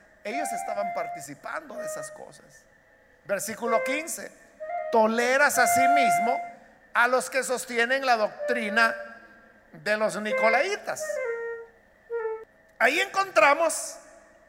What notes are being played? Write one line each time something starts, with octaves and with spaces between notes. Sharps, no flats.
F5
G5
F5
G5
F5
F5
D#5
C5
D#5
F5
D#5
F5
D5
C5
D#5
D5
C5
A#4
A#4
A4